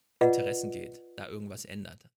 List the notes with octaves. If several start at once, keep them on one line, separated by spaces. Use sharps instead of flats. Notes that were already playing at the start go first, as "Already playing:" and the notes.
F4 B4 D5 D#5 F#5 D6